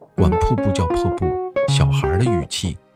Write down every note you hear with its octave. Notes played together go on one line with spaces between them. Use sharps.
F#3
A4
C#4
B4
F4
F#4
C#5
C#3
G4
F4